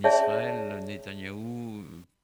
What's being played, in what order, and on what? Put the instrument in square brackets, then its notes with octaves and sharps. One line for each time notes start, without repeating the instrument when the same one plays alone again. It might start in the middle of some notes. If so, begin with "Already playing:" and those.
[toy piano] C#4 G#4 C#5 D5 E5 A5